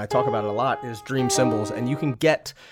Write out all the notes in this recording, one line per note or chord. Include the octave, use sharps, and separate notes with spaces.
G#4
G4
D#4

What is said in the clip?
I talk about it a lot, is Dream Cymbals. And you can get